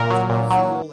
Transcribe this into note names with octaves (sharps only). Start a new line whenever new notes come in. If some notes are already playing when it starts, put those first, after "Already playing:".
Already playing: A#2 A#4
F#3
A#2
F#3